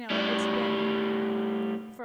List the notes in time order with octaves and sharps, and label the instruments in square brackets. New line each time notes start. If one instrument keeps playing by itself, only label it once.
[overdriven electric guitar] A2 G3